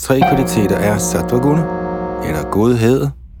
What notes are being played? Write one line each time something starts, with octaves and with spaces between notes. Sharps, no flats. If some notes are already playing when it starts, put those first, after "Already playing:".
G#2 F3 F#3 A#3 F#5 G5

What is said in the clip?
tre kvaliteter er sattvaguna, eller godhed,